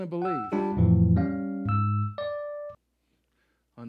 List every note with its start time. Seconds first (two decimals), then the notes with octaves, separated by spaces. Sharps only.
0.22 F#5 E6
0.52 G3 D4 F4 G4
0.77 F2 A2 E3 F3
1.16 G3 C#4 F5
1.66 G#2 E6
2.18 D5